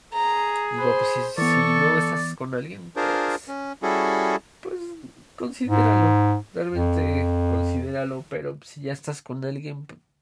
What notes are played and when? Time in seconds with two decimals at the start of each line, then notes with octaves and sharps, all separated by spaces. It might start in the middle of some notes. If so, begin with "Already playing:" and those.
0.13 G#4 A#5
0.78 C5 B5
1.38 E3 B3 A4 D5 C#6
2.96 D4 F4 G#4 A#4 C5
3.48 C#4
3.83 G3 C#4 E4 F#4 G#4 A4
5.67 G#2
6.72 F2